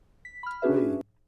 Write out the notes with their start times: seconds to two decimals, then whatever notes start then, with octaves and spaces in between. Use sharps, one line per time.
0.25 B6
0.43 B5 F6
0.62 C#4 D4 F#4 G#4 B4 E5